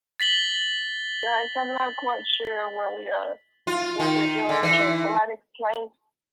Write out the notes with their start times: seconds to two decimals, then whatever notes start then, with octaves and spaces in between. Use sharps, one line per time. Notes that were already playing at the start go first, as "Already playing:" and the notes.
0.20 A6 B6 F#7 G7
3.67 F4
4.00 D#3
4.49 D3
4.63 E3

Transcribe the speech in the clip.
Guys, I'm not quite sure what we uh what we're doing. Can somebody explain